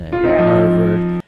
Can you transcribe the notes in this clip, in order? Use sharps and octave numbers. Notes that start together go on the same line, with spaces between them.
F4
C4 D#4
F3